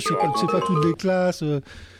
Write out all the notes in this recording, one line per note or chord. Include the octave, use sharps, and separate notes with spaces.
A4
G#5
C#6
A#4
C6
A4